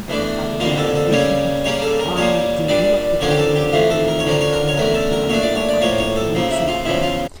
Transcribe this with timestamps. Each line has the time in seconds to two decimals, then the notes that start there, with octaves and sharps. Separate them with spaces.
0.08 E2 E3 A3 D4
0.60 F2 D3 G3 A#3 F4
0.78 A4
0.95 A4
1.12 C#3 G3 A#3 C#4 C#5
1.64 C#3 G3 A#3 C#4 C#5
1.82 A4
2.00 A#4
2.17 A#2 G3 A#3 C#5
2.68 A#2 G3 D4 D5
3.20 D3 F3 A#3 C#4 C#5
3.30 G4
3.38 A4
3.56 G4
3.73 F2 E3 A3 F4
3.90 A4
4.08 A#4
4.19 C#5
4.25 D3 F3 C#4 A#4
4.41 C#5
4.53 A#4
4.68 C#5
4.77 E2 D3 A3 C#4 A#4
4.94 A4
5.12 A#4
5.29 A#2 A3 D4 C#5
5.42 D5
5.55 C#5
5.69 D5
5.81 A2 F3 A#3 C#5
5.98 C#5
6.16 A4
6.34 C#3 F3 A#3
6.51 E4
6.68 F4
6.85 E2 C#3 F3 E4
7.03 F4